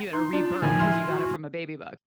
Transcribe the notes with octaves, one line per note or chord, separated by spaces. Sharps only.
D#4 C6
D4 F4
A2 D#3 F3 G#5
E4 C6 F6
F#4